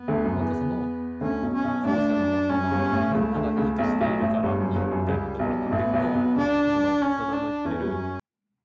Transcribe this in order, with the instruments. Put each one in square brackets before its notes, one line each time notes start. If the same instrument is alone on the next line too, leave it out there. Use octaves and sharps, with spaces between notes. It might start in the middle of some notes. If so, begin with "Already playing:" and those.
Already playing: [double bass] B3
[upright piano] D2 D3
F#2 F#3
E2 E3
[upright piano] D2 D3 [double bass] C#4
[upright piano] B1 B2
[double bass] C#4
[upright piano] B1 B2
[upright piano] A1 A2 [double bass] D4
[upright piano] F#2
[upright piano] F#2 [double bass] C#4
[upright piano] F#2
G1 G2
A1 A2
[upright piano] C#2 C#3 [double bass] A3
[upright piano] D2 D3
C#2 C#3
[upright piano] B1 B2 [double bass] A3
[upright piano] B1 B2
A1 A2
[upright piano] G1 G2 [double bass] G3
[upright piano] F#2
G1 G2
F#2
[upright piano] C#2 C#3 [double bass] G3
[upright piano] B1 B2
B2
[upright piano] A1 A2 [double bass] B3
[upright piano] B1 B2
B1 B2
[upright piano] C#2 C#3 [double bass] D4
[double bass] C#4
D4
[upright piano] E2 E3 [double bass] C#4
[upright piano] G3
F#2 F#3